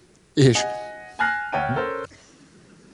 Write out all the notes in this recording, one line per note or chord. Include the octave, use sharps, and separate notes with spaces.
D#5 F#5 G#5
G#5 A5 F6 F#6 A#6 C7
D2 C#5 F#5 G5 A5 D#7
C#4 A4 A#4 C5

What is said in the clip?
és